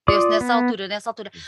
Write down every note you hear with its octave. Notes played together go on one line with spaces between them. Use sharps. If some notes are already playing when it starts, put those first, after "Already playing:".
F4 D5 D6 D#6
B3